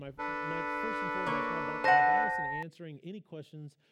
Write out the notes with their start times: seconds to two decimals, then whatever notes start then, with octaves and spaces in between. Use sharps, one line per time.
0.18 D4 A4 B4
1.26 A#3 C#5
1.84 C5 F#5 A5 A#6